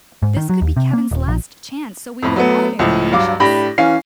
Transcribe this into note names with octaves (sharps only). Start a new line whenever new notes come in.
G#2
D#3
F#3
D#2
C3
A#3
D#1
A#1
F2 A2
F#3 A3 B3
C#2 A2 F3
G2 F#3 F5 D6
A2 D4 G4 B5 A#6
E3 C#4 F5 C7